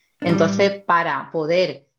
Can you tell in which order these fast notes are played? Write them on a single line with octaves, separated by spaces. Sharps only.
D4 A2 G3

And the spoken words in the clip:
Entonces, para poder